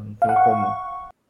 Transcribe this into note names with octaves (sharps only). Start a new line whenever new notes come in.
F5
F#5
C#6